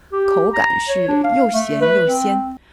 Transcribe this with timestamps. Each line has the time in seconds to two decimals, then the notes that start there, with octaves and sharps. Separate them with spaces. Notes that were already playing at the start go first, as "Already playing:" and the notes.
0.12 G4
0.54 A#5
0.89 C#5
1.08 D4
1.24 F5
1.54 A3
1.81 B4
2.06 C4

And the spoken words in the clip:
口感是又咸又鲜。